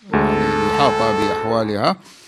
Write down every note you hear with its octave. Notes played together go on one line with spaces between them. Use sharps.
D2 G#3 A4